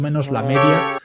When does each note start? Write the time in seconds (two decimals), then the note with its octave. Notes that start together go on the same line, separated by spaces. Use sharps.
0.23 C#3
0.55 G4 A4 C#5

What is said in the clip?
menos la media